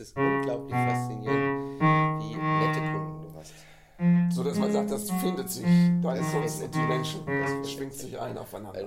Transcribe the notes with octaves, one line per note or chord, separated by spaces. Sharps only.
C#3
B2
C#3
D#3
D#3
F3
G#3
F#3
F3
D#3
D#3
C#3